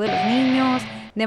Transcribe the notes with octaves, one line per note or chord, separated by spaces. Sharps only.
C#2 A2 G4 D#5 F#5